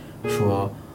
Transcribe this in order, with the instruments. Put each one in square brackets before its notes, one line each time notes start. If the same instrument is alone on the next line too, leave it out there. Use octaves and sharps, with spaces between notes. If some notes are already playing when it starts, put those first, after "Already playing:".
[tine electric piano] A#2 [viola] G#4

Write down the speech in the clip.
说，